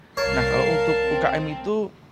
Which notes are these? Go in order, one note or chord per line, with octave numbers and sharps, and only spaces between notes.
C2 A#4 C#5 F5 A5 C7
C4